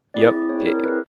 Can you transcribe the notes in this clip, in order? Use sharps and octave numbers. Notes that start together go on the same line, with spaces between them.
C4 E4 G#4 D5
C4 E4 G#4 C#5
A#4
C4 E4 G#4 B4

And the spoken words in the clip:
Yep. It,